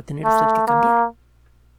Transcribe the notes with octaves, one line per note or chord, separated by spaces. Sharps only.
A3
A#3